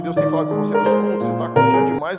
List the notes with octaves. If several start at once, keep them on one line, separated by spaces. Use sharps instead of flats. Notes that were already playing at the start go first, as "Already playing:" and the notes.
Already playing: F3
D#3 D5
G#3
A#4
G#3 C5
A#2
C3 A#4
G#4